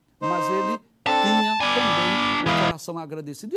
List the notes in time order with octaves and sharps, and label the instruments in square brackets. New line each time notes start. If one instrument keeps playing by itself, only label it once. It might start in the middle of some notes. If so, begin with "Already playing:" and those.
[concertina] D#4 C5
[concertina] C4 D4 A4 [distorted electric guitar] A5
[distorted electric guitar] D4 G#5 [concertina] D5 B5
[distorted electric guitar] E3 G#3 [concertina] B4 D#5 F5